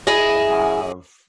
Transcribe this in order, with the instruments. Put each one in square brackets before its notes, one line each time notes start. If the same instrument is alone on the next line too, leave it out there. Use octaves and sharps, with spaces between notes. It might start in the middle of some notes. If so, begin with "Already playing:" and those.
[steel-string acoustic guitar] E4 G#4 D#5